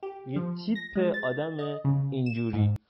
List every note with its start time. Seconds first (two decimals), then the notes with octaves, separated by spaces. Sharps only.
0.03 G4
0.36 F3
0.75 A#6
0.95 G#3
1.14 A6
1.59 D#5
1.84 C#3
2.26 E7
2.53 G#2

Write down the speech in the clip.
یه تیپ آدم اینجوری.